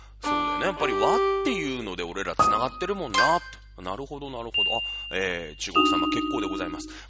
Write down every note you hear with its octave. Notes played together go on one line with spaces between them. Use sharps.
D4
G4
D#6
C6 G6
F7
D4 D#4 F#4 D#6 E7 F7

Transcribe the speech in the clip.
そうだよね。やっぱり和っていうので俺ら繋がってるもんなって。なるほど、なるほど。あ、えー、中国様結構でございます。